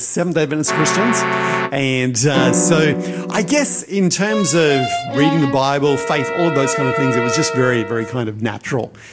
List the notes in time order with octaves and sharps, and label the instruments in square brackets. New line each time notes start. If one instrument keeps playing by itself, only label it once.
[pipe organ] C3 F#3 A3
[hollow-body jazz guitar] F3 F#3 B3 D4 C5
[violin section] C#5
F5
C#4
[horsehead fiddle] A#4 E5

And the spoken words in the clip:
Seventh Day Adventist Christians, and uh, so I guess in terms of reading the Bible, faith, all of those kind of things, it was just very very kind of natural.